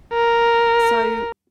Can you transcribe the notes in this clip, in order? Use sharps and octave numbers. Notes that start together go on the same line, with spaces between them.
A#4